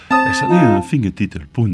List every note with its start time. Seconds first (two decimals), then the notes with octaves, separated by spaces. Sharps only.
0.11 C4 A5 D#6 A6
0.49 D#4 F4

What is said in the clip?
Er staat niet in de vingertitel Poen.